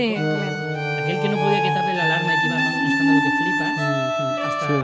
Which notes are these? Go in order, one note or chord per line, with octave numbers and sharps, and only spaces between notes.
D#3 F#5
D3
D#3
D3 G5
G#5
D#3 A5
D#3
A5
B3
C4 A5
C#4
A5
C#4
D4
E5
D5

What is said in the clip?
Sí, Glenn. Aquel que no podía quitarle la alarma y que iba armando un escándalo que flipas hasta, sí.